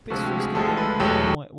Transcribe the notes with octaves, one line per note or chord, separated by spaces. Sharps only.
D2 C3 F3 G#3 F#4
G4
G#4
D2 D3 F3 G#3 A4
B4
E2 B2 F#3 A3 G4